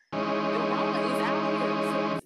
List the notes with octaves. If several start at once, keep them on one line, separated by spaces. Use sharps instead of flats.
E3 G#3 C#4 D#4